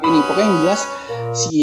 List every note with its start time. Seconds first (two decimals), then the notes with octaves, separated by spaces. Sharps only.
0.04 G2 B2 C#4 B4 B5 D#6
1.09 A#2 A#4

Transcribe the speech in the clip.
ini. Pokoknya yang jelas si